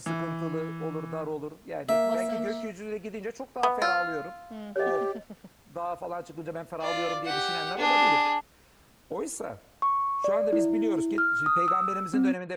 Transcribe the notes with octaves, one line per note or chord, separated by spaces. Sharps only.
E3
A#3 E5
B3
F4 E6
G4 C#5 D#5
F4 D5
G4 F#5
D4 G#4
C#6
D5
E4
F6
D#6
E6
C4